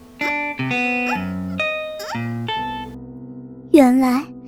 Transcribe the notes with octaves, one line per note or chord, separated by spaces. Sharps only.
D4
C3
B3
F#2
D#5
A#2
A4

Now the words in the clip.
原来，